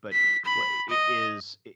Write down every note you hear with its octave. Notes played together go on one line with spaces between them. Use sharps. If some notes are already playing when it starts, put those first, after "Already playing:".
B6
B5
D#5